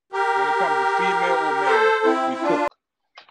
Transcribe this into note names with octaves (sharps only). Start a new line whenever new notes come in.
G4 A#4
A4 C5
C4 E4
E4
D4 F4